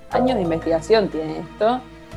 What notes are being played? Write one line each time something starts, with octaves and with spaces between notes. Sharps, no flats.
B4 C5 D#5 F5 F#5